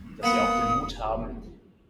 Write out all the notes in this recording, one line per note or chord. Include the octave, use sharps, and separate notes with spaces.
A#3 B3 F#5 D#6